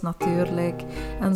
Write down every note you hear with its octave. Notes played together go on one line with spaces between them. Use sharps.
B2 D#3 G4 A#4 G#5
G#1 D#3 B4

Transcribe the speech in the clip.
natuurlijk en